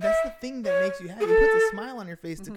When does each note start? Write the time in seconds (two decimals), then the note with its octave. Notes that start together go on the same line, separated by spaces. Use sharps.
0.02 E5
0.65 C#5
1.20 G#4
1.27 A4